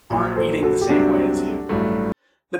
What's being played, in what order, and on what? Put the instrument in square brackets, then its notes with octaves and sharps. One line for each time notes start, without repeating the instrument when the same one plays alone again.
[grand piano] A#1 A#2 F#3
[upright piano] A4 C5
F#4 A4
G4
[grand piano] C2 C3 F#3 C4 [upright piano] D4 F#4
[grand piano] A1 G2 F#3 A3